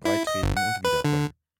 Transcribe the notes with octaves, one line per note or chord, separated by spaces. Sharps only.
E4
D#5
G1
F#5
B4
D3